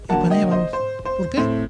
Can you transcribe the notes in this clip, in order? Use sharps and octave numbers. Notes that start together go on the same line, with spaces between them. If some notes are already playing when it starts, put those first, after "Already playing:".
D3 F#3 A#3 F#5 A5
D#5 G5
C5 D#5
C5
C5
A2 A3 C4 C5